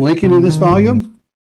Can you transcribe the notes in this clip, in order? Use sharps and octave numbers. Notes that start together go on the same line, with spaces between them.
C3
D#3
G#2